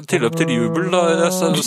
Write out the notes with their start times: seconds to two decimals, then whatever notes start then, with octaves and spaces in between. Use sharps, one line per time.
0.11 C#3
0.19 D#3
0.29 E3
0.91 F#3